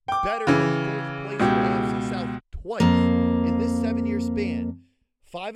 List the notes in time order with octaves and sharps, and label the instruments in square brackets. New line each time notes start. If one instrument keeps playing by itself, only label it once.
[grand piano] G5 D6
[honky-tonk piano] C#3 E3
[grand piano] C#2 B2 G4
[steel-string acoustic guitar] F2 A#3